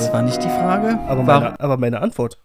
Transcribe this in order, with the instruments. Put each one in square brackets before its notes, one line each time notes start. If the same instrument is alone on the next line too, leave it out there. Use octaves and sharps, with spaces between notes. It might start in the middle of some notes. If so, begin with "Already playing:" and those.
Already playing: [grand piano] A#2 D3 D#5
F#3
B3 F5
F#5
D2
F5
C#3
E3
G3 E5
D2